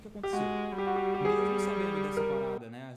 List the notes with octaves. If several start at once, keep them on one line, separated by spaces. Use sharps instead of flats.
G4
G#3 F#4
G3 G4
F#4
G4
G4
G#4
A#4